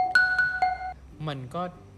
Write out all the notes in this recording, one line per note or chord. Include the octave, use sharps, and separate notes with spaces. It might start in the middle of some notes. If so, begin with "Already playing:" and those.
Already playing: F#5
F#6
F#6
F#5